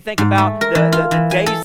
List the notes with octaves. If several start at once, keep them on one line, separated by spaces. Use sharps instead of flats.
G#2
A3
A#4
E3
F4
E3
G#5
A4